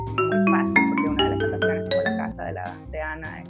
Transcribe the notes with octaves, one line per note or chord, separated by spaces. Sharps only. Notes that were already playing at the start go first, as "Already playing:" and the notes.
Already playing: A2
F#4
G3
E4
A3 C#4
D4
G2 G4
A4
F#3 A4
C#5
A3